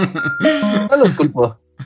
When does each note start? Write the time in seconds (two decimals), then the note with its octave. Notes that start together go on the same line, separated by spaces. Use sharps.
0.18 F6
0.45 D#5
0.62 G#3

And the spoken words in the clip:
no los culpo.